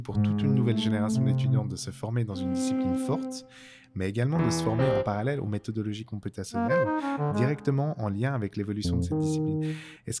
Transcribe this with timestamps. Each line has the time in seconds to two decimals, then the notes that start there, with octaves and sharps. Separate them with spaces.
0.11 G#2
0.67 A3
1.14 C3
2.36 C4
4.35 E2 E3
4.79 A#1 C4 G4
6.54 A#3
6.69 C5
6.85 D#4
7.01 C#4
7.18 D3
7.33 G#3
8.85 F2
9.12 D#3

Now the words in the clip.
pour toute une nouvelle génération d'étudiants de se former dans une discipline forte, mais également de se former en parallèle aux méthodologies computationnelles directement en lien avec l'évolution de cette discipline. Est-ce